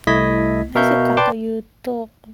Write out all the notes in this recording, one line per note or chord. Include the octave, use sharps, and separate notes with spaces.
C2 A3 E4 D#5 G#6 B6
B2 A#4 E5 F5 C#6 G6
B4 D5 G5 A5 C6 D6